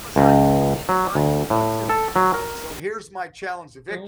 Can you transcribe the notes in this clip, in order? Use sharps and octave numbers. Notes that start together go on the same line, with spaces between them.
C#2
F#3
D2
A2
A4
F#3
A#4